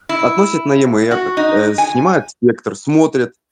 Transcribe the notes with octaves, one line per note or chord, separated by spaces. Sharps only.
E4
F#4
D#4
G#5